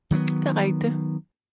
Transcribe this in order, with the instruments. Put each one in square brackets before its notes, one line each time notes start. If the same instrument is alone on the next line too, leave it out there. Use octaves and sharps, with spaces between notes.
[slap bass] D#3 F#3 G#3 B3